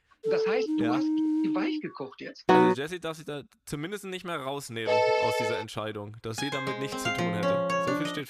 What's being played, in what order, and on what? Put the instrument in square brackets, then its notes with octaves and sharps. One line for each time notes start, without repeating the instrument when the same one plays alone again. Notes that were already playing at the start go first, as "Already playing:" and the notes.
[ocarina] A4
D#4
[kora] F#3 B3 F#4 [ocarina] D#4
[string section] A4 [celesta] B4 D#5
[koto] G#5
C5
G#3
C4
F5
F3
C#4
C#5
D4
D#5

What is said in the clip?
Das heißt, du Ja. hast Jessie weich gekocht jetzt? also Jesse darf sich da zumindest nicht mehr rausnehmen aus dieser Entscheidung, dass sie damit nichts zu tun hätte. So viel steht